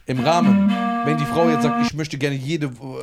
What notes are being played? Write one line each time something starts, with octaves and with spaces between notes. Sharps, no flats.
A#3
G3
A#3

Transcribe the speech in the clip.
im Rahmen, wenn die Frau jetzt sagt, ich möchte gerne jede, äh,